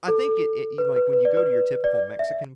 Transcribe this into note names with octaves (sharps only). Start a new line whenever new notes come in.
A4
B4
B4
B4
D5
B4
D5
E5